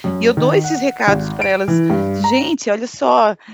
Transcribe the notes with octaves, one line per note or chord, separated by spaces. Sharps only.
F#2
D#3
F#5
G#1
D7
E3
G2
A#5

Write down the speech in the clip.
e eu dou esses recados para elas. Gente, olha só,